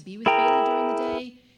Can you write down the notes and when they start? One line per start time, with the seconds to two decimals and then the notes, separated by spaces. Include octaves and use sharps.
0.26 E4 G#4 A#4 G5 A#5